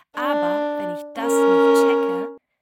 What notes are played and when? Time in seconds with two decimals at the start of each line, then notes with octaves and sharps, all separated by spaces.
0.18 D4
1.22 C#4 A#4